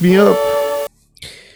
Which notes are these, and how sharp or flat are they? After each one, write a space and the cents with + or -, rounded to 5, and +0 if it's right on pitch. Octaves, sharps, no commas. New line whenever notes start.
A4 +5 D5 -40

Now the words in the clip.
me up.